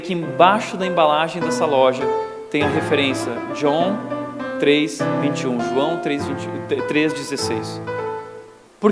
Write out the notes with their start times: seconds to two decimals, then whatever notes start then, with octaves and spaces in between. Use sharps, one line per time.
0.22 C3 F3 C5
0.82 C5
1.41 B2 B4
2.01 A4
2.60 A2 F3 G#4
2.76 F4
2.91 D4
3.10 E4
3.21 F4
3.36 E4
3.50 D4
3.65 C4
3.80 B2 D4
4.10 D4
4.39 C4
4.99 C3 E3 D4
5.59 F4
6.19 A2 F3
6.79 B4
7.09 B4
7.38 A2 E3 A4
7.87 B4
7.98 A4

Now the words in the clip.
que embaixo da embalagem dessa loja tem a referência John 3:21, João 3:16. Por